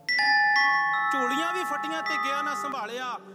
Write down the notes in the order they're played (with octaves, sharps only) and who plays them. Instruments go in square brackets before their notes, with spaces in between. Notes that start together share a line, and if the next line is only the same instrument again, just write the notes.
[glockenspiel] B6
G#5 A6
C#6 B6
E6
G#5
G#5
D#6 B6